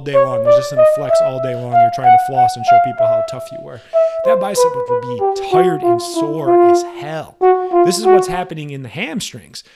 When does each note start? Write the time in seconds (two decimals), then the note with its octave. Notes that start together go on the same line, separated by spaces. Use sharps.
0.14 C#5
0.46 D5
0.78 D#5
1.10 E5
1.73 F5
2.04 F#5
2.36 F#5
2.68 F5
2.99 E5
3.95 E5
4.25 C5
4.57 B4
4.89 B4
5.21 G4
5.52 F#4
5.84 F4
6.15 E4
6.47 F4
7.42 F#4
7.73 F4
8.05 F#4